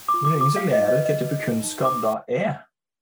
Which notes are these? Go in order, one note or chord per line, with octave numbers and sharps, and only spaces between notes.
D6
F4
D6
F4
D6
F4 F5
D#5
F4
D#5
B4
D#5
B4
D#4
D#4
B4 D6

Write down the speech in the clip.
Men det er ingen som lærer hva type kunnskap da er.